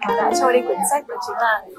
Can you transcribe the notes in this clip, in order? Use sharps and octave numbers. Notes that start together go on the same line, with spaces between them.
A#4
A3
F4